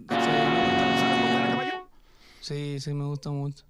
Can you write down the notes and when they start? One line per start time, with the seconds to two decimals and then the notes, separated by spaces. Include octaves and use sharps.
0.11 A#2 C#3 F4 F#4